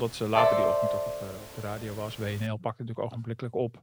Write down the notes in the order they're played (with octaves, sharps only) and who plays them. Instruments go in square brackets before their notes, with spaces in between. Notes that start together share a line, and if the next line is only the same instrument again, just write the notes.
[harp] A4 C5 D5 E5 A5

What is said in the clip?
Dat ze later die ochtend ook op, uh, op de radio was. WNL pakte natuurlijk ogenblikkelijk op.